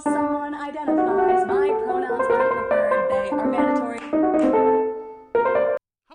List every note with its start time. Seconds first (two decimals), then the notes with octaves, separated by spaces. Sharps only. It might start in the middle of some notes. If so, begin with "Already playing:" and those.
0.06 D4
0.88 D#4
0.98 F#4
1.08 G4
1.18 F#4
1.28 F#4
1.49 G4
1.69 A4
1.89 F#4
2.09 A#4
2.19 C5
2.30 A#4
2.40 C5
2.51 C5
2.71 D5
2.91 C5
3.11 C5
3.32 D4
3.45 C4
3.58 D4
4.13 D#4
4.23 F#4
4.34 D#4
4.43 C4
4.53 A4
5.35 A#4
5.45 C5
5.55 D5